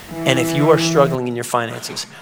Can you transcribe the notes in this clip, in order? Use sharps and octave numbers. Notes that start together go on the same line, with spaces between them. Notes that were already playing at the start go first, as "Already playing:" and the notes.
E3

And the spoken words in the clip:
And if you are struggling in your finances,